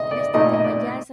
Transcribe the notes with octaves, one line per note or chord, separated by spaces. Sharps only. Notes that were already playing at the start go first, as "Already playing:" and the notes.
Already playing: D#5
D5
A#2 A3 D#4 D#5
D#5
D5